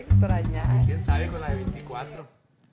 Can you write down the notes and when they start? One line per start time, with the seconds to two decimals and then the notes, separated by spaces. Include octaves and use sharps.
0.10 G2
0.29 G#2
0.44 A1
0.64 B2
0.82 F#2
1.08 E2
1.31 F#1
1.48 F#2
1.67 D3